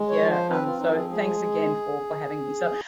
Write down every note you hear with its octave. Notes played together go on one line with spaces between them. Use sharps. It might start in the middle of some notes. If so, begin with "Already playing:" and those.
Already playing: G#3
C#5
F3
C5
C4 B4
F4
F3 D#4
A4
G#4
G#3 G#4